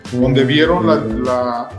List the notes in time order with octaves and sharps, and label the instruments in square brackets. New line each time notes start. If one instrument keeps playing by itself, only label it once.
[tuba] B2
A2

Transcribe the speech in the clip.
donde vieron la, la-